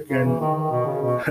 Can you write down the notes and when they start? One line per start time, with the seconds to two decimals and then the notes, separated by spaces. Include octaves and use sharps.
0.09 C#3
0.24 E3
0.40 D#3
0.55 D#3
0.71 B2
0.86 C#3
1.01 B2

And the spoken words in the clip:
can,